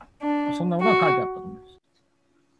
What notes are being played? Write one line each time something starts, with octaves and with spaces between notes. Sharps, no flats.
D4
F#4